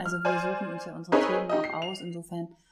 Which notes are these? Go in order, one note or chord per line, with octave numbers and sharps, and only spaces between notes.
F6
C5 D5 G#5
C4 D#4 G#4 A#4 B4 C#5
D#4 G4 D#5
C7
F7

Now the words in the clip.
Also wir suchen uns ja unsere Themen auch aus. Insofern